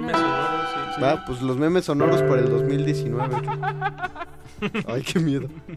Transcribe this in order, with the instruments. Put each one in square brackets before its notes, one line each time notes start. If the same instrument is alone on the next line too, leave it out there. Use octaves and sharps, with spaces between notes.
[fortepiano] E4 [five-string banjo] B4 [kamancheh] F#5 G5 [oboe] E6
[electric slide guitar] D3 G4 C5 E5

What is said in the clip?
memes sonoros, sí. Va, pues los memes sonoros para el 2019. que- Ay, qué miedo.